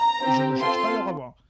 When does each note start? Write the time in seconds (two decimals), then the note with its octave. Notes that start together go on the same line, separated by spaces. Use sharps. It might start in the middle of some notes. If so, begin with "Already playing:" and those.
Already playing: A#5
0.20 C4 G4
0.59 C4 F4 A4 C6